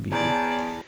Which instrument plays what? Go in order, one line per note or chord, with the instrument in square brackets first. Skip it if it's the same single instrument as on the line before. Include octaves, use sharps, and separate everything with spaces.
[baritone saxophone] E2 [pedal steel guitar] C#5 A#5 G6 [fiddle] D5 [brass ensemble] A5